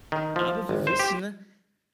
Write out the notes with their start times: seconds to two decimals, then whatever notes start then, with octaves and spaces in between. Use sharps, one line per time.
0.12 D#3
0.36 F3
0.69 G#1
0.87 C5
0.99 G4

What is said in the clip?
aber wir wissen,